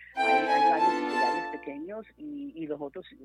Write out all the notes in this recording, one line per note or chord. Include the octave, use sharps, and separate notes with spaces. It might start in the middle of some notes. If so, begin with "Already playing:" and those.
C4 E4 A4 G5
G#5
B3 D4 F4 A4 A5
A5